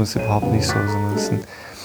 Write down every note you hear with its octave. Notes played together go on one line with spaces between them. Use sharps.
B1 C#5 D#7
F1 A2 C#3 B3 D4 G4
C#6 D6 F#6 A6 B6
A4 A#5
G3 D4 F#4 A4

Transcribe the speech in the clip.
Das ist überhaupt nicht so, sondern es ja. sind